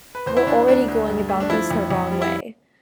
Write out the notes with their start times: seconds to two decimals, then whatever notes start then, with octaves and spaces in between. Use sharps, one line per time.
0.15 B4
0.26 E2 C5
0.37 E4
0.46 E2 D4
0.68 D2 D4
0.88 D2
1.08 G2
1.29 A3
1.40 D4
1.50 F3 E4
1.71 F2
1.90 F2
2.11 G3
2.22 E4